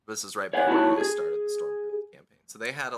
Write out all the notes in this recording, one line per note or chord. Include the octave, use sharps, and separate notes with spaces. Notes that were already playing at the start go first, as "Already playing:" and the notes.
C#5 F5 F#5 G#5
D#2 E4 F#4 C#5 A5 B5
G#4